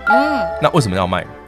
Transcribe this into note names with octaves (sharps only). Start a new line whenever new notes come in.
E5 G#5 F6